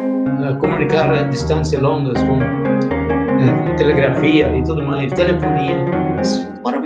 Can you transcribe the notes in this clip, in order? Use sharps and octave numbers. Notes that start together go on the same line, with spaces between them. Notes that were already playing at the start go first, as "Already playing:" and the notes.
Already playing: G#3 C4
C#3
C#2 F#3 A#3
F#3 A#3
C#3
A#3 C#4
D#2
C#3
D#2 G#3 C4
A#3 C#4
C#3
G#3 C4
D#2 A#3 C#4
A#3 C#4
C#3 G#3 C4
D#3 F#3
D#2 F3
F3
C#3
D#3 F#3
D#2
C#3
F#3
D#2 F3
D#3 F#3
C#3
F3
F3
F2 D#3 F#3
G#3 C4